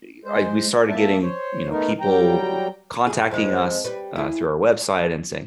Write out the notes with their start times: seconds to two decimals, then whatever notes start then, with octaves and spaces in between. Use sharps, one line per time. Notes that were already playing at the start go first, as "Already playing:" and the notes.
0.25 G#3 C5
0.90 A#3 E5 A5
1.22 C5 C#5
1.70 A3 B3 D#4 A#4
2.00 F#3 G3 G5 A#5
3.07 F#2 G#4
3.31 F2 F3 G#3
3.84 G3 B4
4.16 E4 G#4